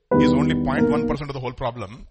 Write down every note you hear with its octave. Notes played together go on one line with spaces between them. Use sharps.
E2 D#3 G3 B3 B4
B1 B2 A#3 A#4